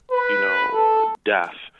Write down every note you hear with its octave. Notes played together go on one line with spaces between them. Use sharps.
B4
A4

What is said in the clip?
you know, death.